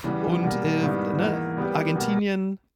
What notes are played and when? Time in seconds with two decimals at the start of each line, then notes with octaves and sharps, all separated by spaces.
0.04 E2 C#3 E3 G3
0.42 B2 G3 A#3
0.81 G#2 D#3 G3 B3 E4
1.19 E2 D#3 A#3 E4
1.57 G3 B3 G4 A#4
1.95 B2 G3 A#3